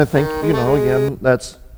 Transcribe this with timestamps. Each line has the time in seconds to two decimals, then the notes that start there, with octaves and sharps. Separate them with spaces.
0.13 D#3
0.42 G#3
0.53 A3
0.65 G#3